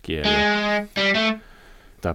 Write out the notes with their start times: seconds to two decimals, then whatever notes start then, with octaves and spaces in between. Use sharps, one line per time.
0.25 G#3
0.97 G3
1.15 A3